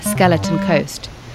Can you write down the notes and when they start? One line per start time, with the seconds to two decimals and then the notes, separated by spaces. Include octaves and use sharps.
0.06 G#3
0.15 C3
0.25 B2
0.34 G2
0.44 G3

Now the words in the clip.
Skeleton Coast